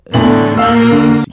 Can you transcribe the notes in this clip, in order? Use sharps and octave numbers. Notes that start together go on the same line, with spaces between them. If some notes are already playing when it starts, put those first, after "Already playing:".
E2 A2 D3 F#7
A#3 F5 E6
D3